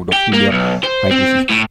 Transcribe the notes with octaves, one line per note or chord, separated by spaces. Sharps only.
G4
A#3
B1
C5
C4
A2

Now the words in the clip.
Oder vielmehr eigentlich, ich